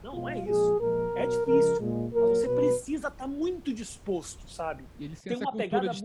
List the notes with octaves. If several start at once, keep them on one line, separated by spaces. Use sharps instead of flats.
B2 G#3 F4
A#2 F3 G#3 G#4
A#2 F3 G#3 A#4
B2 F#3
C#3 F3 G#3 A#4
A#2 G#3
A#2 F#3 A#4
B2 F#3 B4